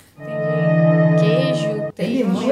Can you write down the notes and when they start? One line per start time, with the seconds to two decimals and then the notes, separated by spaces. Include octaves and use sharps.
0.17 D3 E3 D#5